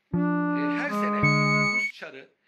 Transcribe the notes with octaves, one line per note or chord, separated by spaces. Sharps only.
F3 D4
G#3
D3 C#7